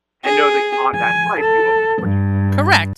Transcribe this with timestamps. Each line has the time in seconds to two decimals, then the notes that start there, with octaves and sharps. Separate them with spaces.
0.25 G#4
0.94 G#5
1.39 A4
2.02 G2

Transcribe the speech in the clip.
and know that on That's Life you open fortune. cookies. Correct.